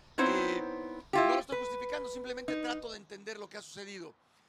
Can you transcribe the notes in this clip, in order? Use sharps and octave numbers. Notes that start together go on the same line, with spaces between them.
B3 C4 D#4 E4 C5 C#5
E4 F4 G4
B4
D#4